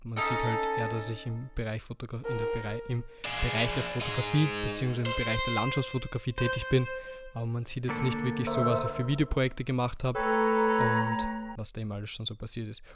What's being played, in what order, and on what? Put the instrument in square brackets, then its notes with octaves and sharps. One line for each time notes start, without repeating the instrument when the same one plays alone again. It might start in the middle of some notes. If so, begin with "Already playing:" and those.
[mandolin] C#4 D#4 A4 D#5
[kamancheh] A#4
[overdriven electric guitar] D4 G#4
D#4 G#4
C5
[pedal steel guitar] C5
[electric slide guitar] D3 A#3 A4
[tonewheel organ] A#4 C5 E5
[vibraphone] A3 G5 [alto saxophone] A4 [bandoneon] B4 C#5 [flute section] A#5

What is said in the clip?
Man sieht halt eher, dass ich im Bereich, Fotogra in der Bereich, im Bereich der Fotografie bzw. im Bereich der Landschaftsfotografie tätig bin, aber man sieht jetzt nicht wirklich so, was ich für Videoprojekte gemacht habe und was da eben alles schon so passiert ist.